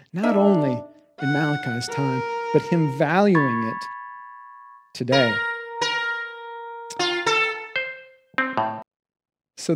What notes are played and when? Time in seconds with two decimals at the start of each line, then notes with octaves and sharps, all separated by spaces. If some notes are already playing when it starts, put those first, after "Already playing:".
0.23 D4 D#4 A4 E5
1.20 F#5
1.89 A#4
3.35 B5 C#6 G#6 A6
5.12 A#4
5.81 A#4
6.99 F4
7.26 A4
7.76 C5
8.38 C4
8.57 A2